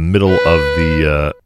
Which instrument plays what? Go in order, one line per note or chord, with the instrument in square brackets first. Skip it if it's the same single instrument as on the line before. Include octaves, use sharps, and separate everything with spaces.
[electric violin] B4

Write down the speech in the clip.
middle of the uh,